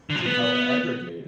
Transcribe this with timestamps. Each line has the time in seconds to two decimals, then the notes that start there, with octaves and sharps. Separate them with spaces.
0.10 D3
0.15 F#3
0.20 F3
0.26 B3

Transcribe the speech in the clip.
see how to aggregate